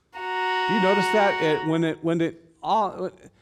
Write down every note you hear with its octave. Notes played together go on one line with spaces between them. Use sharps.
F#4 A#5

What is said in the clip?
Do you notice that? It, when it, when it, all,